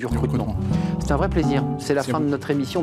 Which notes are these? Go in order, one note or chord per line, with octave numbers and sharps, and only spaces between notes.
D2
F#2 B2 G3
D2 E3 F#3 G#3
C2
C2
D3 A#3 B3 C#4